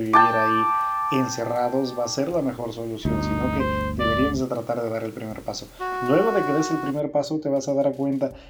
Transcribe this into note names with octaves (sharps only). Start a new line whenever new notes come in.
G5 A5 D6
G1 D2 D#4
C5
D5
F#4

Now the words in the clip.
vivir ahí encerrados va a ser la mejor solución, sino que deberíamos de tratar de dar el primer paso. Luego de que des el primer paso te vas a dar cuenta